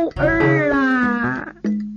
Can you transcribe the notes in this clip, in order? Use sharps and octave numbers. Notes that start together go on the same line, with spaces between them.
C#3 F#3
G#2
C#3 C#4 G#4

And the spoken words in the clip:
儿